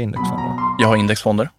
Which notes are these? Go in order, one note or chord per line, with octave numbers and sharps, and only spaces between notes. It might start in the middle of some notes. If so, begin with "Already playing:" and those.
B2 F#3 B5
A#5
C6
B5